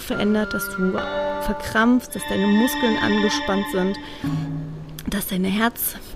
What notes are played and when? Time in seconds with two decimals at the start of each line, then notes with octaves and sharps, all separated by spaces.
0.12 G3 F6
0.98 D4
2.16 D4 C6 A6 A#6
4.24 D#3 C#4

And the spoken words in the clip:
verändert, dass du verkrampfst, dass deine Muskeln angespannt sind, dass dein Herz,